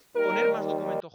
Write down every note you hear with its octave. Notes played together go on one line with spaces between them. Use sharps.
D#2 D#3 G3 A#4